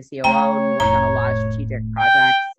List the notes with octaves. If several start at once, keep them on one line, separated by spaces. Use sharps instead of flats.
A3 C#5 G5 A#5
F1 A2 A#5
G5